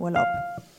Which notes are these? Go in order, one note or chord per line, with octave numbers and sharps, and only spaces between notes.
F5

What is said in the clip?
Urlaub.